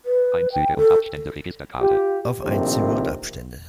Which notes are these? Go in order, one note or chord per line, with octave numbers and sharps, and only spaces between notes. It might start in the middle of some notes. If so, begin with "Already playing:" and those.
B4
G5
A4
F4 G4
A#1 A2 C3 D#3 C4